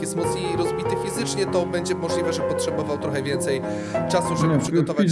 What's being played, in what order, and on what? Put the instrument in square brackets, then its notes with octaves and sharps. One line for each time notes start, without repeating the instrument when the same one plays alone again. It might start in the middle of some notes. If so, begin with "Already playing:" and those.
Already playing: [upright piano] G#2 E3 G3
A4
D2 A#4
G#4
D2
A4
D2 A#4
C#3
F#2
F#3
F#2 C5
B4
F#2 C5
B4
G#2
G#2
F3
G#2
E2 E5
A#5
E2 C6
C#6